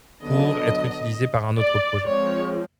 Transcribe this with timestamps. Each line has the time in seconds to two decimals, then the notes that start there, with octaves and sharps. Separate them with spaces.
0.24 D3 F#3 B3 D4 D#5
1.59 D5
2.04 F3 G#3 C4 C#5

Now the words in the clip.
pour être utilisé par un autre projet.